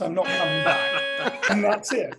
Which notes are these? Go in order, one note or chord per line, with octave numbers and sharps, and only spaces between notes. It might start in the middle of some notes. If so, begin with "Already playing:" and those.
C#4 G#5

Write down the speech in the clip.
I'm not coming back. and that's it.